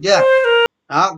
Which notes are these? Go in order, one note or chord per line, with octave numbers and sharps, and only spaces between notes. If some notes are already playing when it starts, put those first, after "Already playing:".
D5
C5
C5
A#4